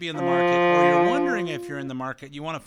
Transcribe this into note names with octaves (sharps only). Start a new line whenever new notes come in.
F3